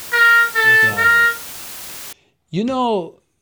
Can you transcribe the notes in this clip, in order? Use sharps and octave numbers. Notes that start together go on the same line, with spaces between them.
A#4
A4
A#4